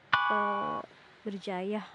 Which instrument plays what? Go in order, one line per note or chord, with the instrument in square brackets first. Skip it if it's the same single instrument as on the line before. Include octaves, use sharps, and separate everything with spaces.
[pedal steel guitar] G#5 B5 C#6 D6 F#6